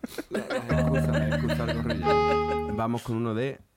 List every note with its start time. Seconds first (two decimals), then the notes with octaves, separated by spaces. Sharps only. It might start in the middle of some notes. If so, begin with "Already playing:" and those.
0.71 D#2
2.04 G#4